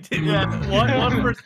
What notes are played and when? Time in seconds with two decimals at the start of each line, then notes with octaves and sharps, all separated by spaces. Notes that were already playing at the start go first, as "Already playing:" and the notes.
0.14 D#3 E3
0.36 A1 A2
0.61 C#2
0.78 G2 A#2
0.97 E1 B1 G2 C#4
1.11 B1 G#2 B2 C4